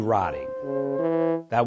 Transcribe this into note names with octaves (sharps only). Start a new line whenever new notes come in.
C5
C#3
E3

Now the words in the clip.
rotting. That